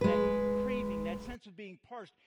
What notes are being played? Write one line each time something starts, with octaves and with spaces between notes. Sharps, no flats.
G#3 B4